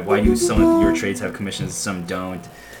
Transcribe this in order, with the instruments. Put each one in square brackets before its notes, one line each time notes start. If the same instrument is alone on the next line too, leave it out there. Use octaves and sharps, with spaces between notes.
[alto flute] G4
[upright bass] A#3 [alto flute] F#4
[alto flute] F4
[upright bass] B3 [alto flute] E4
[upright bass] B3